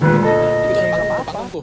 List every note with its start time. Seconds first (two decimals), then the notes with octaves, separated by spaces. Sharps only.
0.01 D2 A#2 D#3 G#3 B4
0.23 A4 D#5